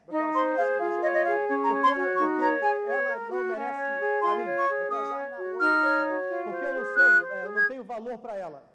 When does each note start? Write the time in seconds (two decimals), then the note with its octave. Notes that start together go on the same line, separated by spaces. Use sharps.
0.11 D#4 D#5
0.33 C5 C6
0.56 G#4 F5
0.79 F4 F5
1.02 C#5 D#5
1.14 D#5
1.25 G#4 F5
1.47 C#4 C#5
1.65 A#5
1.71 C#5
1.82 C6
1.94 F#4
2.16 D#4 C#6
2.40 C#5 A#5
2.62 G#4 G#5
2.85 C#5
3.08 A#4
3.31 F#4
3.54 C#4
3.77 C#5
4.00 G#4
4.22 F4 C6
4.45 C#5
4.57 C#6
4.68 G#4
4.90 C#4 D#6
5.13 C#5
5.37 F#4
5.60 D#4 F6
5.82 C#5
6.05 F#4
6.28 F4
6.51 C5
6.74 G#4
6.96 F4 F#6
7.19 C5
7.42 G#4
7.56 G#6